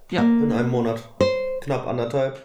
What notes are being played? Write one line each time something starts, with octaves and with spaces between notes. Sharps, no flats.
A#3
C5